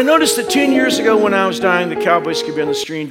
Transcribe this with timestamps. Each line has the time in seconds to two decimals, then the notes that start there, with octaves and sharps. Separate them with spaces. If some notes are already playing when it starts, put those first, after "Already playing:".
Already playing: A#4
0.17 A#4
0.22 G#4
0.47 F#4
0.57 F4
0.66 C#4
0.74 D#4
0.92 C#4
1.09 A#3
1.27 A#3
1.61 F#4
1.95 G#4
2.31 A#4
2.57 A#4
2.66 G#4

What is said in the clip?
noticed that 10 years ago when I was dying, the Cowboys could be on the screen,